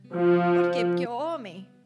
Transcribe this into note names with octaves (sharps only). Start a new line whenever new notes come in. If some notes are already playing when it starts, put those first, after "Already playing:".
F3